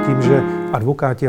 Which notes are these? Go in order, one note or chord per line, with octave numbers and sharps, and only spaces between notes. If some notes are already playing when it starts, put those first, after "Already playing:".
Already playing: F3 G#3 D#4 G#4
F3